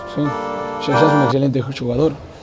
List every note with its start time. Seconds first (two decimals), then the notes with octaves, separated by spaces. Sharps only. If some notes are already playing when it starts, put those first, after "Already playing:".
Already playing: G3 F4 D5
0.25 G3 A#3 D4 A4
0.90 G3 A#3 D4 G5
1.07 G5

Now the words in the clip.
Sim? Já já é um excelente jogador,